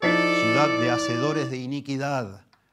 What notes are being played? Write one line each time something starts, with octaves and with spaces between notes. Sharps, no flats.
F3 D#4 E4 A4 D5 B6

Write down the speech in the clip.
ciudad de hacedores de iniquidad,